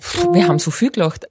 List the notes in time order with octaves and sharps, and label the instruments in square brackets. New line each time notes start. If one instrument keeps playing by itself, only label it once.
[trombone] F4